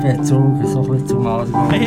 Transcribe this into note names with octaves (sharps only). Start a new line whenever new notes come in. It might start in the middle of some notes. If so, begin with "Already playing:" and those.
Already playing: D3 G5
D3
G3
G3
D3 G5 B5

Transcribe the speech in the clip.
Bezug, so ein bisschen zum Aargau. Ein